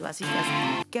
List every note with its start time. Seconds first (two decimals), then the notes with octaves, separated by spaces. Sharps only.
0.23 D3 A3 C4 F4 A4
0.47 D3
0.64 C3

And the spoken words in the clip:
básicas que